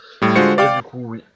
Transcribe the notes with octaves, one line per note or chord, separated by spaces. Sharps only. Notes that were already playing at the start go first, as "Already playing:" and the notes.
A2 G3
D3 G#3 F4 F#4 C5 C#7
D5 F5 G5 D6